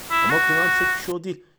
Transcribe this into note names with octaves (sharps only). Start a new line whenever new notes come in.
E4
F#4